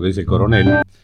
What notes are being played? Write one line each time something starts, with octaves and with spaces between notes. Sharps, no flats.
E2 A#2 A3
G5
D4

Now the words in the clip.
que dice el coronel.